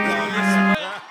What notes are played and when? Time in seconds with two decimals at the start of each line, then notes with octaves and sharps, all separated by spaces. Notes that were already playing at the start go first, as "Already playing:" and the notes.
Already playing: G#3 D#4 G4
0.31 G3 F4 G#4